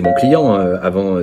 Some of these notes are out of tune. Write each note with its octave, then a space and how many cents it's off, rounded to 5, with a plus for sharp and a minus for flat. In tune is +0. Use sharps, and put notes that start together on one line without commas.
C#5 -20 F5 -20